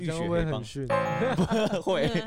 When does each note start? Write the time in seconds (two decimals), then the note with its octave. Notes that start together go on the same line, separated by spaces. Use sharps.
0.90 A1 C5 C#5 G#5 C6
1.06 G#5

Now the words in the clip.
浴血黑帮？会，